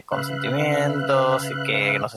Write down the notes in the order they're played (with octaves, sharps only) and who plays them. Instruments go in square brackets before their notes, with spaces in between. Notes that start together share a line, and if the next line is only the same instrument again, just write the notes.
[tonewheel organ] C#3 B4 E5 F5 F#6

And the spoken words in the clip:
consentimiento, si que no se